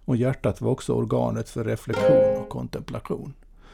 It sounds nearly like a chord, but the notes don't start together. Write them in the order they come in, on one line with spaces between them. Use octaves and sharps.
A#4 C4 G#3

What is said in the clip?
Och hjärtat var också organet för reflektion och kontemplation.